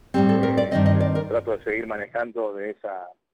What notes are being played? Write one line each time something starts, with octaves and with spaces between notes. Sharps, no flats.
A2 G3 C4 G4
A4
A#4
D5
G2 D#3 A3 C4 D#5
D#5
D5
A#4